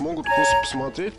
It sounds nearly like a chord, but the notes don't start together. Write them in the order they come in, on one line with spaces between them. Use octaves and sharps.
G#5 A#5 C#5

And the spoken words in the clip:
могут косо посмотреть,